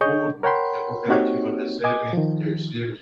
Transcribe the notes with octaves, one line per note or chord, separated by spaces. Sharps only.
G#4 C#5 D#5 C#6 G6
A#4 C#5 F#5 G5 B5 C6
A#3 C4 D#4 F#4 G4 C#5
D#5 G#5 D6
D#3 F3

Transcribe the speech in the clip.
todo que a cooperativa recebe entre terceiros